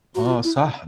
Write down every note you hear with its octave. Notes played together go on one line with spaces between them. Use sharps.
F#4
F4
E4